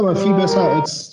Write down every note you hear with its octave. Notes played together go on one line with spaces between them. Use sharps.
G3
A#4